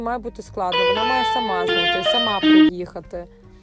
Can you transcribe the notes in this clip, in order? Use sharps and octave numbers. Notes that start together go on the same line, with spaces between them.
B4
A4
F4
D#5
D#4